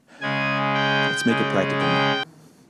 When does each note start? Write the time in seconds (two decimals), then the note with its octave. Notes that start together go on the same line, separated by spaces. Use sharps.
0.21 C#3 G#3 G#5
0.74 G5
1.28 C#3 G#3
1.80 G5